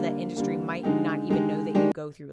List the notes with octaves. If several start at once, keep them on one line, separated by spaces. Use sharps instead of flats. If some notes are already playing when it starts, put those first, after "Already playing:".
Already playing: D3 G3 A#3
D3 G3 A#3
D3 G#3 D#4 G4
D3 G#3 D#4 G4
D#3 G#3 D4 G4